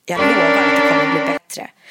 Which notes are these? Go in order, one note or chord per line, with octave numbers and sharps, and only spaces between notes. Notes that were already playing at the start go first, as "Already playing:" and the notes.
C#4 D4 A#4 D5 G5 B5